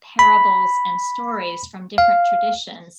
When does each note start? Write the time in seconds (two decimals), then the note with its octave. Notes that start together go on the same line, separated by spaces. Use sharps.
0.19 B5
1.98 F5